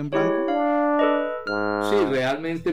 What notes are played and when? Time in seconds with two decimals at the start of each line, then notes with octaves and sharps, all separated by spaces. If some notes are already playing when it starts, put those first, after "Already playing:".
0.13 G#3 E4 G4 C#5
0.48 D4 F5
0.99 A4 B4 D#5
1.47 G#2 F6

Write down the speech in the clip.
en blanco? Sí, realmente